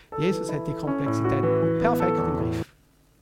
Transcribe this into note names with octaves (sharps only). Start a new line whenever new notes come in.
A4
E3
E4
A4
C#4
A2
F#4
E3
E3
B3
A4
E2
A2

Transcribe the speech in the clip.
Jesus hat die Komplexität perfekt im Griff.